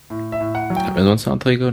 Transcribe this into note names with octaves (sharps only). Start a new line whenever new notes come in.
A2
E5
A2
F#5
F#3
G5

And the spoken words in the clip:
Hat mir sonst Anträge?